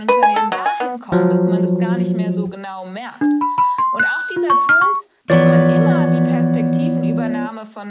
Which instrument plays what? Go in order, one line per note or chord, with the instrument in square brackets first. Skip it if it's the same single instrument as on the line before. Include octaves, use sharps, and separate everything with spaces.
[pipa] B4
G#5
A4
F#3
G#5
B3
[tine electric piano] F3 F#3
[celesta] D4
B5
B5
C6
F#6
F4
C#6
F6
C#6
[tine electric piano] E3 [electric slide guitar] F3 B3 [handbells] C#5 D5